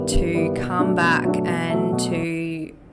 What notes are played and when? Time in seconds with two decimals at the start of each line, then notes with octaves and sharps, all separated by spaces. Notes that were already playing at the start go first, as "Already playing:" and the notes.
Already playing: G2 D#3 G3 B3 E4
0.11 G2
0.34 D#3 G3 B3 E4
0.56 B2
0.79 F#3 A3 D4 F#4
1.01 B2
1.25 F#3 A3 D4 F#4
1.48 B2
1.70 F#3 A3
1.93 B2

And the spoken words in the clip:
to come back and to